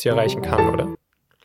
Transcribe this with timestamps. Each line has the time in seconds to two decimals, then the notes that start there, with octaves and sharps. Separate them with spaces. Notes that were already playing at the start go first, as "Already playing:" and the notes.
0.10 C3
0.26 G3
0.42 E2
0.58 E3 A4 A5